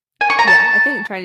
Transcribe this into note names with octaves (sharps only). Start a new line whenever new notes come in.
G#5
C#6
A#5
A5